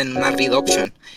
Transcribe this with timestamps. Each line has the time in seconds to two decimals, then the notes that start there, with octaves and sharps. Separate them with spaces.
0.16 C#4 D#4 F#4 B4 C#5 F#5
0.67 F4 F#4 G#4 A#4 C#5 F#5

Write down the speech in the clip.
en una read option.